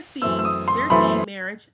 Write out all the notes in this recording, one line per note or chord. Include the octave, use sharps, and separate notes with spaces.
F#2 E3 A3 C4 E6
E6
D#6
C6
F#2 E3 A3 C4 B5